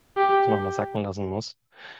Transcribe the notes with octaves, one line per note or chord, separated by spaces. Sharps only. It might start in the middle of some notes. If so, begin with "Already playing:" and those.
G4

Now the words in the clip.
was man mal sacken lassen muss.